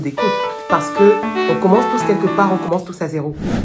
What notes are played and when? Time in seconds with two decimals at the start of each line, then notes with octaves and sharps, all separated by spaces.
0.18 B4 D5
0.43 A4
0.70 D4
0.96 D4 A4
1.23 A3
1.36 F#4
1.49 A3
1.74 F#4 A4
2.00 E3
2.27 D4